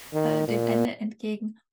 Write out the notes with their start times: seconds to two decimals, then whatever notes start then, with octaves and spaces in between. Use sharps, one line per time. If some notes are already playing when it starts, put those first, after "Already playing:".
0.14 D#3
0.48 A#2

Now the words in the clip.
äh, dem Ende entgegen.